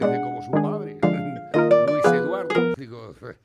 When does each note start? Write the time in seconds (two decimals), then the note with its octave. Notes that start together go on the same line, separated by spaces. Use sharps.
0.01 B2 G#3 D4 F#5
0.53 D#3 G#3 D4 G#4
1.03 D3 F3 G#3 D4 F5
1.54 D#3 A#3 F4 A#4 D#5
1.71 D5
1.88 D5
2.04 F3 B3 F4 G#4 B4
2.50 G#4
2.55 F3 B3 A#4